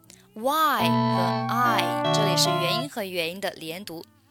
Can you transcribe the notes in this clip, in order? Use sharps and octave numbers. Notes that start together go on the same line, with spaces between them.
B2 A3 A#3 B5
G5 C#6
D4 F4
D#3 F#4 E5
F4 E5 F5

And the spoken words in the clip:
Why 和 I 这里是元音和元音的连读，